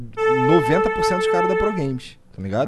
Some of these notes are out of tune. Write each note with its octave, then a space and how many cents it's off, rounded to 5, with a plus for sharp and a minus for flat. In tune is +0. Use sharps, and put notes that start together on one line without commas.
A4 -5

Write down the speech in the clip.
90% dos caras da Pro Games. Tá ligado?